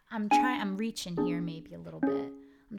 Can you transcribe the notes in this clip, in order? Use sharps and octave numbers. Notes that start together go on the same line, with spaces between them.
B3 D4 G#4 G#5
B3 D4 G#4
C#4 G#4